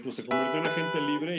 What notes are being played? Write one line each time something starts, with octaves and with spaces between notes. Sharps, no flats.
G4 B4 E5 G#5
B4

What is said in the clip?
pues se convirtió en agente libre